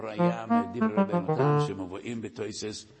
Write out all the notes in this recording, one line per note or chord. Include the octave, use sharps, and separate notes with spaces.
F3
A#3
A3
G3
F3
D#3
C3
D3